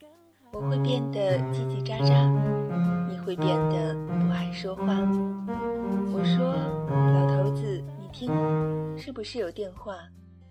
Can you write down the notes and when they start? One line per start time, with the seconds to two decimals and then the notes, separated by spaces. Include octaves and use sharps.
0.59 C#3
1.29 C3
1.99 C#3
2.34 G#3
2.69 F3
3.38 D#3
4.08 F3
4.77 G3
5.47 A#3
5.82 G3
6.17 F3
6.52 D#3
6.87 C#3
8.27 D#3